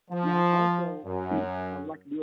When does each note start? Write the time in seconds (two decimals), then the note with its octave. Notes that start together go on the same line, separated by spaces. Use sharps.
0.11 F3
1.05 F#2